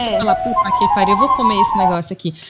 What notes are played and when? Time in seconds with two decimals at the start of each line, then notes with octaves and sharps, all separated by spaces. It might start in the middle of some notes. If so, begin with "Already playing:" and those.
0.12 E5
0.27 F#5
0.56 C6
0.71 B5
0.80 A#5
0.90 G#5
0.99 G5
1.09 C6
1.19 C#6
1.29 C6
1.43 B5
1.58 A#5
1.72 A5
1.80 F#5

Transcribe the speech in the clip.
você fala, puta que pariu, eu vou comer esse negócio aqui.